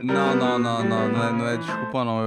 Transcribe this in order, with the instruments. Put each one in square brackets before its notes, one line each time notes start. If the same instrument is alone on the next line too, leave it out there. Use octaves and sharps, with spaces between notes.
[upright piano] G3 A#4
B3
B2
B2
G3
B3
C#3
C#4
E3
A3 C5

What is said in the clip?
Não, não, não, não. Não é, não é desculpa, não.